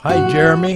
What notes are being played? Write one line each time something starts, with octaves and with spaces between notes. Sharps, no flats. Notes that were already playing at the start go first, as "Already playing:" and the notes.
F#4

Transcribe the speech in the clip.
Hi, Jeremy.